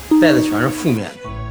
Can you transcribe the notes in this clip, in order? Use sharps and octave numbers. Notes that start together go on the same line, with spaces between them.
D#4